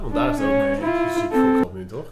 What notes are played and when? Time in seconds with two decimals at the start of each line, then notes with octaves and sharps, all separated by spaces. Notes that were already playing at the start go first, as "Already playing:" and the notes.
0.11 D4
0.41 C#4 C#5
0.81 E4 F4
1.32 C4 A4